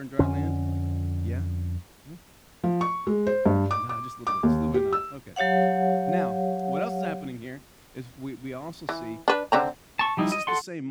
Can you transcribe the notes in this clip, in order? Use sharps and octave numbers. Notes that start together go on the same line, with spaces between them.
F2 D3 C#4
F3
C#6
G#3
C5
G2
D6
D6
D6
D#2
G4
E6
F#3 G4 C#5 F5 F#5
E3
D4 B4
D3 C4 A#5
A5 C#6
F3 G3 D#4 E4
D#5
A4 F#5 C6